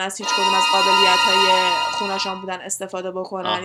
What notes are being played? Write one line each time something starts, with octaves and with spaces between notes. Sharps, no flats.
A#5 B5 D#6 F6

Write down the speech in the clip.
از هیچ کدوم از قابلیت های خوناشان بودن استفاده بکنن.